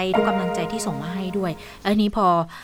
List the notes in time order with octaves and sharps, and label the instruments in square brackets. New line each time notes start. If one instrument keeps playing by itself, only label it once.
[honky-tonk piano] G#3 A#4 F5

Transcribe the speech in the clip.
ทุกกำลังใจที่ส่งมาให้ด้วยอันนี้พอ